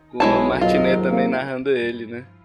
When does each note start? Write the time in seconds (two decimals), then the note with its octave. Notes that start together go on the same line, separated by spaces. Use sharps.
0.20 B1 G#3 E4 C#5 A5
0.61 D#2 G#2 F#3 F4 D#5
1.09 A#3 F5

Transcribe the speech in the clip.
Com o Martinet também narrando ele, né?